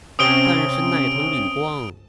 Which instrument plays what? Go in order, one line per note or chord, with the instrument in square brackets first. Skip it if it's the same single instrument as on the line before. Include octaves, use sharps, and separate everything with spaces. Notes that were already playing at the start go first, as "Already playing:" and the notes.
[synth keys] C3 C4 C#4 [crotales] D#6 D7 G7